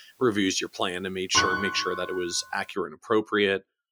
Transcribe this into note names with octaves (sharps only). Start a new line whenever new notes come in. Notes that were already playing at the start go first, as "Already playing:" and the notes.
C6 C#6 F#6